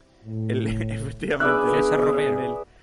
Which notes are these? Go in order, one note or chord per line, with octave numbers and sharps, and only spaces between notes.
A2
B3 D4 D#4 G#4 B4 D5 E5 F#6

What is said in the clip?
el, efectivamente, el César Romero. en el,